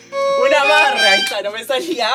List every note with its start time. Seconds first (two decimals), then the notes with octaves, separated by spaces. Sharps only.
0.13 C#5
0.63 G#4
0.96 G5